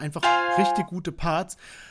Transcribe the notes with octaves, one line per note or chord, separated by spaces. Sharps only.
F4 C5 F5 G#5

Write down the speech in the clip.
Einfach richtig gute Parts.